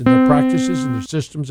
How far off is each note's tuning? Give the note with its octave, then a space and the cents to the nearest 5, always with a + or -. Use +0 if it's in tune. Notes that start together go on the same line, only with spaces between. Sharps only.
C4 -20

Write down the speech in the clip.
and their practices and their systems